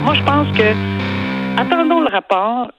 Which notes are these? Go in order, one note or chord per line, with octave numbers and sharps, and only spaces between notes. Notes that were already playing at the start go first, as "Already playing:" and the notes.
Already playing: D3 C4
G2
G3
C4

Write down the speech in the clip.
Moi, je pense que attendons le rapport.